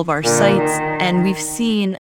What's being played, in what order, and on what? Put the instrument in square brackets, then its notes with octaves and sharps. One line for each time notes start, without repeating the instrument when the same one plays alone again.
[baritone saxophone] A#2 [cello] D3
[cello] D#3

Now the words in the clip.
of our sites, and we've seen